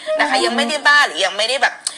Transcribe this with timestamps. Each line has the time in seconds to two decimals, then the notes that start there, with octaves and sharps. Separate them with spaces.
0.08 D#5
0.18 D4
0.29 C4
0.40 F4
0.50 A#3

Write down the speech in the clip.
นะคะ ยังไม่ได้บ้าหรือยังไม่ได้แบบ